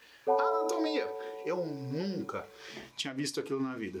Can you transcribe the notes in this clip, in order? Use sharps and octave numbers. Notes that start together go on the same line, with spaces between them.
A4 C#5 F#5 A5 B5